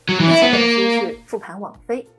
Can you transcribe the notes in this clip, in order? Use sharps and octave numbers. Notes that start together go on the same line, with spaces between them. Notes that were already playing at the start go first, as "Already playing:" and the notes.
F#3
E3
E4
B3
A#3